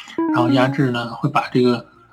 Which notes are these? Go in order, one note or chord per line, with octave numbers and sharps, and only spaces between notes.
E4
D#4
E4
C#4